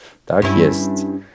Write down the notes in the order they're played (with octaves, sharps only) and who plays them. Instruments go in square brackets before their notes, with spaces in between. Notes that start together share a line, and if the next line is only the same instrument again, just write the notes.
[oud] G2 C#4 E4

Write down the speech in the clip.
Tak, jest.